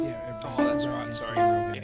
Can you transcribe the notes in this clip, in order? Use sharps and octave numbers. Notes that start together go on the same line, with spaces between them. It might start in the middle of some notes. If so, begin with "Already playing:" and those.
Already playing: E4
D4
F4